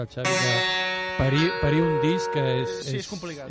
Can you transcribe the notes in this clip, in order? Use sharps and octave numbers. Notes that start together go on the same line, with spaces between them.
F#3 A#6 C#7
A#4 E6 F#6 G#6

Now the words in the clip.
el Xavi, que parir, parir un disc que és, Sí, és complicat.